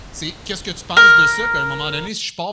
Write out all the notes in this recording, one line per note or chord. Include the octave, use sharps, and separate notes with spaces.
A#4